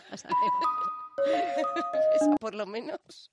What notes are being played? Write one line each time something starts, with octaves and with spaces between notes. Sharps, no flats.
B5
D#6
C#5
F5
D#6
D#5
D4